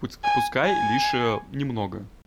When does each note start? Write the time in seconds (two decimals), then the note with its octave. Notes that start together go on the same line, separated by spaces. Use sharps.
0.24 G#5
0.65 G#5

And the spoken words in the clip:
Пускай лишь э, немного.